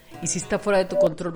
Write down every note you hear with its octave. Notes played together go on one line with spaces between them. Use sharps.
D3 E4
G2
F#3 G#3
G4
F#3
F#3 B3 D5